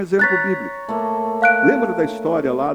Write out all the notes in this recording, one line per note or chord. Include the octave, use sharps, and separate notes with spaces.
C#5 A#5 F#6 A6 B6
A3 A#3
F5 F#6 D7